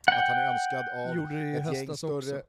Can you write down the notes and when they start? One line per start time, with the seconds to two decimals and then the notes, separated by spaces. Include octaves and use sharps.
0.08 F#5 G5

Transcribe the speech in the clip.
Att han är önskad av ett gäng större också.